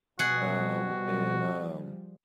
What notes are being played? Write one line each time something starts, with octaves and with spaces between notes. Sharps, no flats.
B2 F3 G3 F#4 G#4 F#5